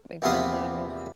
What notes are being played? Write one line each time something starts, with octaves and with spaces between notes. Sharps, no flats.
A#1 E2 C3 B3 F5 D#6